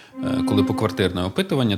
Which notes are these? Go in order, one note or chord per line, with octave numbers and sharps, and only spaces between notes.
C4